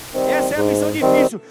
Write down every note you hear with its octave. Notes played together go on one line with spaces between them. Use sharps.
D#3 G3 C4
G#2
D#3 G3 C4